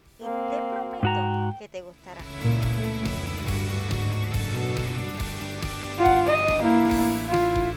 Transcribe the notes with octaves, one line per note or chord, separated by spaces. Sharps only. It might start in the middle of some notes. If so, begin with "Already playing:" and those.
A#3 C4
G#2 F#4 G5 A#5
A#2
A3
F2
G2
G#2
B2
F4 F#5
D#5
A#3 E4
F4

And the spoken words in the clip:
y te prometo que te gustará.